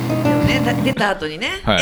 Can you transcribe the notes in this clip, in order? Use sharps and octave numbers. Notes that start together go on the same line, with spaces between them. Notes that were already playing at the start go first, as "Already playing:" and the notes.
Already playing: B2 G#3 C#4 E4
D#4
D4
E2 B2 G#3 C#4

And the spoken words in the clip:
でもねだ出た後にね、はい。